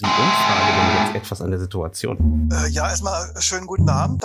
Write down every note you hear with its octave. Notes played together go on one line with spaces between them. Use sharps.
A2 G#3
D#2 A3 A#3
F#2 D3 F3 G3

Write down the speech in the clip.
die Umfrage denn jetzt etwas an der Situation? Äh, ja, erstmal schönen guten Abend.